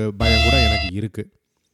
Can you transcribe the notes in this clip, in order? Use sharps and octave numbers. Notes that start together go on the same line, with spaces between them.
D2 E5 F5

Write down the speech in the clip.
பயம் கூட எனக்கு இருக்குது